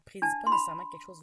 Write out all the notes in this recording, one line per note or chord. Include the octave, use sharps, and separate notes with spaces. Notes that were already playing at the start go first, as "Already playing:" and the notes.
D4 A5
C6
B5